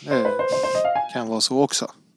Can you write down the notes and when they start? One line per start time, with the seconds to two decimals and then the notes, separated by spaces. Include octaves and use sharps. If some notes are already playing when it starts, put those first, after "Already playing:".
0.11 C5
0.25 B4
0.39 C5
0.52 C5
0.63 C5
0.75 D#5
0.84 F5
0.96 G#5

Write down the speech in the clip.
Det kan vara så också.